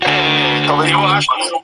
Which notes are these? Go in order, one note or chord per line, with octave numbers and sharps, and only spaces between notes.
D3 F#4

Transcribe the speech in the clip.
É, Talvez eu acho,